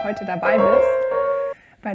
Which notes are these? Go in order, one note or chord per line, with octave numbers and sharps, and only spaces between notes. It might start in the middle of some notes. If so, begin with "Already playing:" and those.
Already playing: E5 G5
C5 E5
A#4 C#5
C5
A#4 C#5